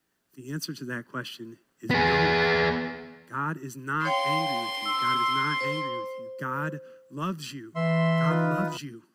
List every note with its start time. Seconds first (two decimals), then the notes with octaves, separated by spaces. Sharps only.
1.91 B3 G#4
4.05 C#5 F5 G5 C6
4.85 E6
5.61 C5
7.76 E3 E5 C6
8.30 D#4 F4 B4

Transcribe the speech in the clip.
The answer to that question is no. God is not angry with you. God is not angry with you. God loves you. God loves you.